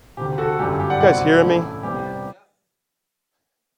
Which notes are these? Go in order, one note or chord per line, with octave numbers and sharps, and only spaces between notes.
E1 D2 C3 G4
F#4 A4
G1 F#2 D3 G3 G4
G4
D5 F#5
C2 B2 G3 C4 E4 D5 F#5
A1 A2 E3 A3 E4
C2 C3 G3 B3 G4